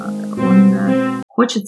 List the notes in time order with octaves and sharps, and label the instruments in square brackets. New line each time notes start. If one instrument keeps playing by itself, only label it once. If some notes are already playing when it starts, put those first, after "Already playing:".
Already playing: [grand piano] D#3 G#3 C4
[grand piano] B2 G#3 B3 [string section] C4
[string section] C4